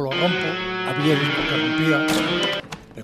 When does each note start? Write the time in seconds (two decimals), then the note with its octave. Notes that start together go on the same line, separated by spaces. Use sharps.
0.13 F3
0.27 F#3
1.01 G3
1.10 C#3
1.20 D3
1.30 D#3
1.37 E3
1.45 D#3
2.19 E3
2.28 F3
2.38 G3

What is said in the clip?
lo rompo. Había discos que rompía, de